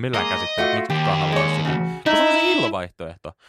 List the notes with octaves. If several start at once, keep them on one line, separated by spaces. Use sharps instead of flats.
G#3 A#3 D#5
A3 F4 F#4
D#2 G4
G#3 C#5
C#3 F#4
D#4 E4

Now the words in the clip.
millään käsittämään, että miksi kukaan haluaisi sitä. Kun se on se hillovaihtoehto.